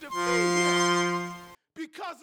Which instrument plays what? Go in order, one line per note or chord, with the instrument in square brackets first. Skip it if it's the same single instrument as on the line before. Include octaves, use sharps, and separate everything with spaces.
[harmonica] F3 C6